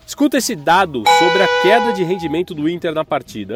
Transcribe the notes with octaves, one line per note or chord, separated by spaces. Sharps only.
B4 G#5